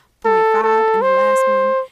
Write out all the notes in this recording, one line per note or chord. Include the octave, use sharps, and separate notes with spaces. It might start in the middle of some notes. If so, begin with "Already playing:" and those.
A4
A4
C5